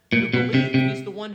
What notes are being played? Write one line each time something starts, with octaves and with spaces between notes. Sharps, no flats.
A#2
B2
C3
C3